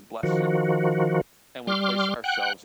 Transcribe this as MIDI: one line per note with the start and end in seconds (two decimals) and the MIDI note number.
0.23 1.21 51
0.23 1.21 53
0.23 1.21 66
1.67 2.14 55
1.67 2.14 84
1.67 2.14 86
1.67 2.14 89
2.24 2.53 78
2.24 2.53 79
2.24 2.53 90